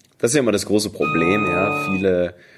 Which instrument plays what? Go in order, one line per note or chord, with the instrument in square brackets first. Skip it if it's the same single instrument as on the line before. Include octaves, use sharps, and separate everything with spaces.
[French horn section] F#2 A2 D3 [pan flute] D#6 [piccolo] D#7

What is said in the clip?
das ist ja immer das große Problem, ja. Viele